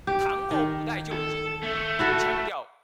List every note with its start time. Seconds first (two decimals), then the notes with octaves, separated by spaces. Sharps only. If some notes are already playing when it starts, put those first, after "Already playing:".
0.07 G4
0.51 D#3
1.12 A4
1.63 A3
1.99 E4 F#4 A4